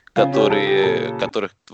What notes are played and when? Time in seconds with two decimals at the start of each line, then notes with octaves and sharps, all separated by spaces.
0.17 C#3 F4
0.33 G4
0.50 C#3 A4
0.67 G4
0.83 A#2 A4